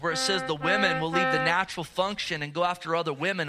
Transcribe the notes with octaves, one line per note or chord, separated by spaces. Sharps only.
C4
C4
C4